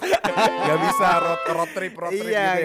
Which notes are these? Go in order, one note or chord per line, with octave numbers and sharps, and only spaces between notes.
C4 F4 A4
C#6
C5 E5